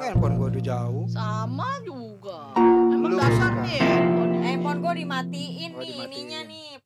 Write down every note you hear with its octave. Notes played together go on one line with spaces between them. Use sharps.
A#2 F3
A#3 F4 A#5
C2 A#2
C3 F3 A#3 E4